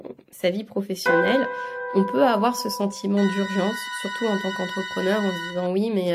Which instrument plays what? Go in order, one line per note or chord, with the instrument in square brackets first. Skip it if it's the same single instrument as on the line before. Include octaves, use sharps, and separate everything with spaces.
[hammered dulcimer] B4 C5 G5
[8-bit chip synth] B5 F#6 A#6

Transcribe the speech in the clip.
sa vie professionnelle, on peut avoir ce sentiment d'urgence, surtout en tant qu'entrepreneur, en se disant oui, mais